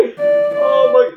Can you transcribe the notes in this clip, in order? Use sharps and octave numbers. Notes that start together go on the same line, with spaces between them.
D5
D5